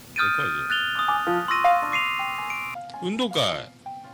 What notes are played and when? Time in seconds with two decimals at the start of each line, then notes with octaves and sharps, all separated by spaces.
0.16 D#6 F6 G6 A6 D7 D#7
0.70 F#6 A6 F7 G7
0.99 D#6
1.48 C6 C#6 E6 A#6 D#7
1.92 D6 C7 D#7 F7
2.50 D7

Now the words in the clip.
うでかいぞ。運動会、